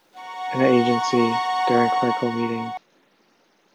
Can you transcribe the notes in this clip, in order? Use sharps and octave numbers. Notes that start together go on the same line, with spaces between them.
F#5 A#5 C#6